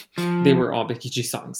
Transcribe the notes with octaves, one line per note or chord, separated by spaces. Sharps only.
F3